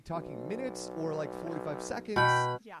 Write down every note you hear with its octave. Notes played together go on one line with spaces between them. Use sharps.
B1
B2 G5 B5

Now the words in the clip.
talking minutes or like 45 seconds? Yeah,